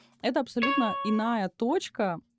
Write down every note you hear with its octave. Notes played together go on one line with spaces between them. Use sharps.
C#5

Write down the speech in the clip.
это абсолютно иная точка